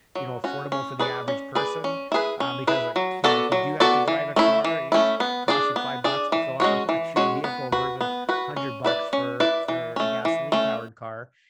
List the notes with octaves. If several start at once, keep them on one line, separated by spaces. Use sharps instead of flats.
F#3
C#4 F#4
C#4
G#4 B4 D5
C#4
G#4 B4 D5
C#4
E4 G#4 B4
C#4
E4 G#4 B4
F#3
B3 F#4 A4 D5
F#3
B3 F#4 A4 D5
E3
A3 C#4 E4
E3
A3 C#4 E4
B3
D4 G#4 D5
B3
D4 G#4 D5
E3
G#3 C#4 F#4 C#5
E3
G#3 C#4 F#4 C#5
B3
F#4 B4
B3
F#4 B4
C#4
E4 B4 D5
C#4
E4 B4 D5
E3
A3 C#4
E3
A3 C#4